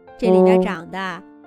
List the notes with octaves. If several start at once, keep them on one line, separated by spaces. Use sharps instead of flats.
F#3